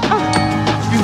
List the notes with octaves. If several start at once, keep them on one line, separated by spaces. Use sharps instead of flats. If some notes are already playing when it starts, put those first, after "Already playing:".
D#4 D5 D#5 F#5 G#5